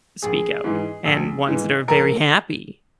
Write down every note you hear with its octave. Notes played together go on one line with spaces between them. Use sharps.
A#1 G#4
G#2 E3
A#1
G#2 E3
A#1 A#4